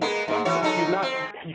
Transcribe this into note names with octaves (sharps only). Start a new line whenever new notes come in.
G#3 A#3 B3
G#2
E3 F#4 C#5
F#3 D#4 A4
C4